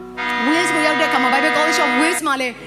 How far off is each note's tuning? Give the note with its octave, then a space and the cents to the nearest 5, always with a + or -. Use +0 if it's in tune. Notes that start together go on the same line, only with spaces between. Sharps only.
B3 -25 D#4 +0 F5 -15